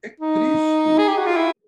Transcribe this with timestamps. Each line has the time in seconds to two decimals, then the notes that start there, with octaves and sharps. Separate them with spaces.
0.20 D#4
0.98 G#4
1.08 G4
1.18 F#4
1.26 F4
1.37 E4